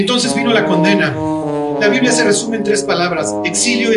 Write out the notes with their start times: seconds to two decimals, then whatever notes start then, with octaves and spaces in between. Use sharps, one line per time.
0.24 C#3
0.53 D#3
1.12 D#3
1.42 D3
1.71 C#3
2.00 D#3
2.30 C#3
3.18 G#2
3.48 G2